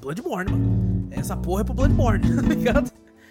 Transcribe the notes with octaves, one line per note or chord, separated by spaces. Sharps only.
A1 F#2
B1
F#1 G#2
A#2 E3
E3 A3
D#3 B3